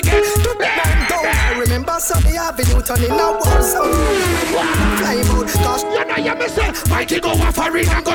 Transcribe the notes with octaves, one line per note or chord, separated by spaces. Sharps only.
G#4
G5
C7
B6
A3 G#4 F5
F#4 G#4 B4
D5 D6
G#3
G#4
D4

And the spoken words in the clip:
get. man down. I remember Sunday Avenue turning a war zone. Flying out cause You know you me say, Mikey go off a ring and go